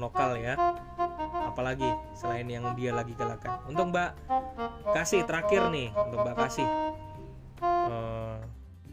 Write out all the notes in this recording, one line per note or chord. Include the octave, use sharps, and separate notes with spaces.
F#4
F4
F4
D#4
F4
D#4
D#4
F4
F#4
G#4
G#4
F#4
F4
C4
A#3
G#3
A#3
G#3
A#3
G#3
G#3
A#3
D#4
F4